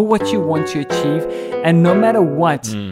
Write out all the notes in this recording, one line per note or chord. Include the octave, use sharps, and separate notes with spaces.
G2
F#4 C#5
F3 G#3 B3 C4
B3
B2 B3 E4 C#5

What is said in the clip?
what you want to achieve, and no matter what,